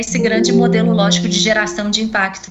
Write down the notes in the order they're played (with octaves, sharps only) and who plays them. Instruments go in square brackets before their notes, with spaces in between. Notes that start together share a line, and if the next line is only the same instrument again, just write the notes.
[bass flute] F3
[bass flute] G3 [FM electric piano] A#4
[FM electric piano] F4
[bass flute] F3 [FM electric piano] G4
[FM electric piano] F4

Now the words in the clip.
esse grande modelo lógico de geração de impacto